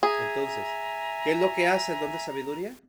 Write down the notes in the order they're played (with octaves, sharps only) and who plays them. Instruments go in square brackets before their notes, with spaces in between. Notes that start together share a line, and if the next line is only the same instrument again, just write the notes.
[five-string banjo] G#4 [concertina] E5 G#5 [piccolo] A#5